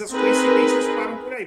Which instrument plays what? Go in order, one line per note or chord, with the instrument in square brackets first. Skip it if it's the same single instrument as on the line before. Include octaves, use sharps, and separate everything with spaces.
[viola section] C4 D#4 G#4 A#4 B4